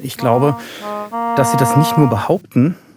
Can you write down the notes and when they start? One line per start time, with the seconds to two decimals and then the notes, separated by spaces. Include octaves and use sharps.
0.19 A#3
0.82 G#3
1.13 A#3